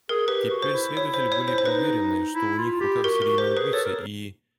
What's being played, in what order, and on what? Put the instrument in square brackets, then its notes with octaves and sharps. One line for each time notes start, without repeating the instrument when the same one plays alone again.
[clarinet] G#4 [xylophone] A#4
[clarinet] G4 [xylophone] B4
[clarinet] F#4
[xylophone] C5
[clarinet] E4
[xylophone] C#5
C5
C#5
C5
[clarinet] E4 [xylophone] C5
[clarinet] D#4 [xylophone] B4
[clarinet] E4
F4
G4
[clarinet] F#4 [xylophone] A#4
[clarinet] F#4 [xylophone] A#4
[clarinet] G4 [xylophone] C5
[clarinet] G#4 [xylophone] B4
[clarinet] A4 [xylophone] C#5
[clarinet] A#4